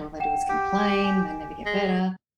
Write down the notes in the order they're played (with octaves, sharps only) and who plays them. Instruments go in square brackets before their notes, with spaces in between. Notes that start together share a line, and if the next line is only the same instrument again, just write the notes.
[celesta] F#5 G5 E7
[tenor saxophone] G4
[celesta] G#5
[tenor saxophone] G#3